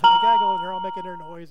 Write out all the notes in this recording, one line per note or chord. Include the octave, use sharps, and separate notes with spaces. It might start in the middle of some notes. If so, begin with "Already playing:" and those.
A#5 F6 F#7